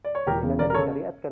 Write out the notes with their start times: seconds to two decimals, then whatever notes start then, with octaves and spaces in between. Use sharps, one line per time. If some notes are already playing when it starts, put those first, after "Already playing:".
0.05 D5
0.15 C#5
0.26 E1 G4 A#4
0.43 E2 C#3
0.58 E1 A#4 D5
0.70 A#4
0.74 A4 C#5
0.78 C#3